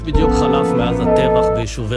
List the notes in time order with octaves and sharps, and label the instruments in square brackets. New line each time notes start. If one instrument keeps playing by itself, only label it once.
[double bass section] F3 A#3 B3 [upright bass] C#4 [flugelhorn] A4
[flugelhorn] A4 [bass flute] D#5